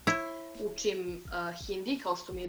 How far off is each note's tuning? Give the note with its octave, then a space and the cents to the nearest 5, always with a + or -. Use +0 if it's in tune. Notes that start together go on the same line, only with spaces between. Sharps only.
E4 +5 C#5 -35